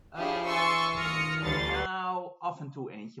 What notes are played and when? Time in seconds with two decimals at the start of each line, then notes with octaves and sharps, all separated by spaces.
0.18 D4 E4 G4 G#4 C#5
0.47 G#5 C6 C#6 E6 A6 C#7
0.98 F4 D#6 F6 A#6 C#7
1.43 G1 D2 G3 B4 C6 A6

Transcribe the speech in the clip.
Um, nou, af en toe eentje.